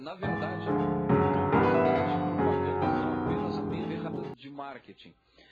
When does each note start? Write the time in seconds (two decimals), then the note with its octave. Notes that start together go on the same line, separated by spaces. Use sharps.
0.23 G#1 G#2 E3 D5
0.66 D2 D3 F3 G#3
1.09 G1 F#2 C#3 F#3
1.53 A1 G2 E3 G3 B3 A#4
1.63 B4
1.74 E5
1.85 F#5
1.96 G2 D3 F3 F#5
2.38 F#2 C#3 F#3
2.82 C2 C3 D#3 F#3 B3 G5
3.25 G#1 G2 E3 G#3
3.68 G2 E3 A3
4.12 C#3 F#3